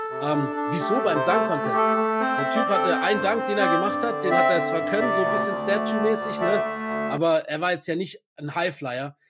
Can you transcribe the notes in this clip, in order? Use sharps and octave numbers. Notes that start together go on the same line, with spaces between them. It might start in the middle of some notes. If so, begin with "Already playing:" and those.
Already playing: A4
C3
D4
D4
A3 G4
C3 A4
C5
A3
A4
A3 A4
G4
A3 A4
A3
C4 C5
C4 E5
D5
C4
A4
C4 C5
G2
C4
C4 D5
G2
D3
D5
C4 E5
D3
G2
C3 D5
D2
D2
A3
D2
D2
A3 E5
A3
D2